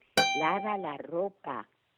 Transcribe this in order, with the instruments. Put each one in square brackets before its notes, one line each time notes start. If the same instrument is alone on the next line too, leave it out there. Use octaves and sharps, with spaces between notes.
[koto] G5